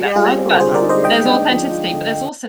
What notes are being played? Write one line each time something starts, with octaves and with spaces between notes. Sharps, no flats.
G3 F4 G#4
C4
D3 G#4 C5
A#4 D5
D#4
C5 D#5
G#3 D#5 G5
D4
F3
F4
D3